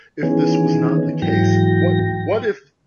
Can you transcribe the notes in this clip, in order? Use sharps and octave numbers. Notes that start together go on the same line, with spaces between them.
D#3 E3 B3 C#4 G#4
G#2 E3 F#3 G5 A#6